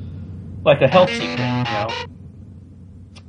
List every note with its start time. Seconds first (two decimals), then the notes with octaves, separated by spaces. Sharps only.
0.92 D#2 G#2
1.07 A#3
1.19 B3 D5
1.37 B2
1.65 A#2
1.89 A#4 B4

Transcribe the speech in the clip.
like a health secret, you know.